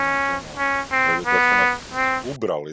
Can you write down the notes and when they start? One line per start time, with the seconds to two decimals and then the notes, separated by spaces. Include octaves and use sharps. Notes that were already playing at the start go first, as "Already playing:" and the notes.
Already playing: C#4
0.57 C#4
0.92 C4
1.26 B3
1.94 C4